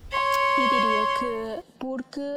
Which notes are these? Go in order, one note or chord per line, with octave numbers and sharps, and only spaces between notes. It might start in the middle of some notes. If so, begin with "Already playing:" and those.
C#5 C6